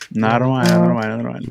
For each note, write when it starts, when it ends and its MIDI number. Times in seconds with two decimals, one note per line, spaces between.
0.22 0.47 48
0.60 0.90 53
0.60 0.90 75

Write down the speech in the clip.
Нормально, нормально, нормально.